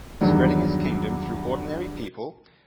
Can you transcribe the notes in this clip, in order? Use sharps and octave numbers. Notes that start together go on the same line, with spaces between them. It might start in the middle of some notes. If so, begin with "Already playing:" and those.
E2 G2 D#3 F#3 G3